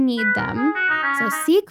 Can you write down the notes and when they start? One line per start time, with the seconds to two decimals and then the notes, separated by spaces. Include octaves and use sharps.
0.18 B4
0.37 A#4
0.56 G#4
0.75 F#4
0.90 D#4
1.03 C#4
1.18 C#4
1.32 D#4